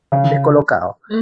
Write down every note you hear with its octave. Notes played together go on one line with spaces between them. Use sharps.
C#3